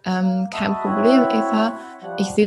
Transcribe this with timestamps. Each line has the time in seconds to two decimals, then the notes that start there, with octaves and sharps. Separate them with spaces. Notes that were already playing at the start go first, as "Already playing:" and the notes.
0.20 A#3
0.53 F#4 D#5 E5 A5 B5 D#6
0.86 C4 E4 F#4 C#5 E5 F#5
2.02 F3 G3 F#5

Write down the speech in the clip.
ähm, kein Problem, Eva, ich sehe